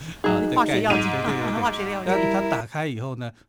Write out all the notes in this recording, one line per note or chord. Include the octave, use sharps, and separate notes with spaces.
F#3 D#4 G#4
G#2 D6 D#7 F7
G3 E4 A#4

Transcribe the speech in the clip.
啊，化学药剂，对对对， 化学的药剂。他打开以后呢，